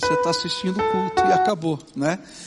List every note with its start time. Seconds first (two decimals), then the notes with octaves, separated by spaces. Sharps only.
0.03 B4
0.79 A4
1.17 F#4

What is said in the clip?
Você está assistindo o culto e acabou, né?